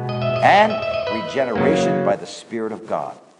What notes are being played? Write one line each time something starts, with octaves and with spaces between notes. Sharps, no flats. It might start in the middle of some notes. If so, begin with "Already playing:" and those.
Already playing: B2 G#3 B3
D#5
E5
D#5
D#5
E5
E5
D#5
B4
C#3 F#3 A#3